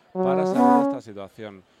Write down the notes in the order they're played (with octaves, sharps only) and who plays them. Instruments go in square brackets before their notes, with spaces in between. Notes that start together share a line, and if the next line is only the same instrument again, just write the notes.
[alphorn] F#3
[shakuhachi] B3 [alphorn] C#4